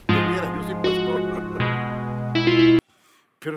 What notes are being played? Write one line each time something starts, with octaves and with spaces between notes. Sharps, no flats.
G#2 F3 G#3 F4
F#4
B2 G#3
E4
F4
E4